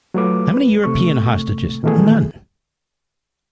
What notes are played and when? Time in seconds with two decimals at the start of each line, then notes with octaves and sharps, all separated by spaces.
0.14 F#3 A3 F4 B4 D6
0.54 B4
0.84 C3 A3 C#6
1.83 A#2 D#3 E3 A3 B3 G#4